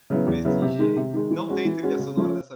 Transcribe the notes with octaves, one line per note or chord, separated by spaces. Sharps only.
C#3 F#3 B3 E4
E2
C#3 F#3 B3 E4
C3
D#3 G#3
C3
D#3 G#3
E3
G#3 C#4 F#4
E3
G#3 C#4 F#4
C#3
F3 A3 C#4 F4